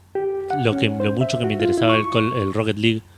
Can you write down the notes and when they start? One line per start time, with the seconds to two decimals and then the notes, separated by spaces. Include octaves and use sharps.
0.15 G4
0.50 F#5
0.72 C#4
1.00 C5
1.21 E5
1.44 F#4
1.60 F4
1.78 E4
1.89 C#6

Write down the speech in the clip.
lo que lo mucho que me interesaba el, el Rocket League